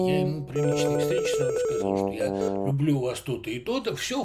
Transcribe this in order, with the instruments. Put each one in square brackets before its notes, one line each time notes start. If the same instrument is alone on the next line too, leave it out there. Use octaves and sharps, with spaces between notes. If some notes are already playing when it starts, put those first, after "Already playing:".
Already playing: [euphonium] F#3
[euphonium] D3 [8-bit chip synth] A4
[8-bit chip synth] B4
A4
B4
A4
B4
A4
B4
A4
B4
A4
B4
A4
B4
A4
[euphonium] G2
[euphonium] G2 [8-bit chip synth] C5
[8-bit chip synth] A4